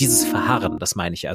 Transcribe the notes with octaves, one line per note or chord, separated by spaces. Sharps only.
F4
D#4
B3
D4
A#3